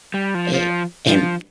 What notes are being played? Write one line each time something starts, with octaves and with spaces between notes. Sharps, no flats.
G3
F3
F3
F3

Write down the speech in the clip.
ええん